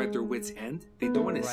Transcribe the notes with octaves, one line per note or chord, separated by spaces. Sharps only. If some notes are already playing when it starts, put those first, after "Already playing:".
Already playing: G#3
B3
A3
B3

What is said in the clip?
at their wits' end. They don't want to